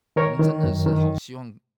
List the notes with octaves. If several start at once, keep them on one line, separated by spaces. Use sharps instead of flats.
D#3 A#4 C#5
D#3
F#2
D#3